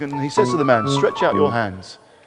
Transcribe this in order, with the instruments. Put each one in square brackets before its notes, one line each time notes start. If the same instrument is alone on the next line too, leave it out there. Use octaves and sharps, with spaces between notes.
[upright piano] A5
[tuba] B2 [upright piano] B5
[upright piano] C#6
D6
E6
[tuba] C#3 [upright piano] C#6
[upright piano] B5
C#6
A5
B5
[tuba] G2 [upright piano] C#6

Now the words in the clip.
And he says to the man, Stretch out your hands,